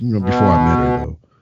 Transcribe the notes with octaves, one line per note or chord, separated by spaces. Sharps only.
B2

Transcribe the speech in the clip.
You know, before I met her though,